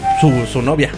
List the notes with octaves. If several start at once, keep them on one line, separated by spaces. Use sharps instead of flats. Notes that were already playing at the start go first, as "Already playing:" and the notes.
G5
G5
E5